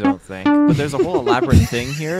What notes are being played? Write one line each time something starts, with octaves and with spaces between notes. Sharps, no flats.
C#4
D4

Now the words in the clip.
I don't think. But there's a whole elaborate thing here.